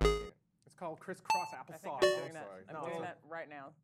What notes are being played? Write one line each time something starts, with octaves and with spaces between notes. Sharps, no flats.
G#1 G#4
A5
F#4 D5